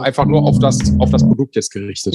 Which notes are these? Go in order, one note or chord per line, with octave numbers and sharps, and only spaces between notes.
D3 G#3 D4
B2 G#3 B3
E2 D3 G#3
C#3 F#3 A3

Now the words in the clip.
einfach nur auf das, auf das Produkt jetzt gerichtet.